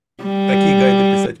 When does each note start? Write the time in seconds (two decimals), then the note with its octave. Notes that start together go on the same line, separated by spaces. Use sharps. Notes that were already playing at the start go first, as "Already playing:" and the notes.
0.24 G3